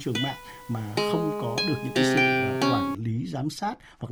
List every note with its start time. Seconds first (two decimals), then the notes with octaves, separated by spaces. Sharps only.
0.15 B4
0.97 G#3
1.58 G#5
1.96 C3
2.17 G5
2.62 C#4